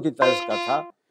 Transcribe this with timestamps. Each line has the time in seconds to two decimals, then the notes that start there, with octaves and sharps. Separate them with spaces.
0.21 F4 C5
0.51 F4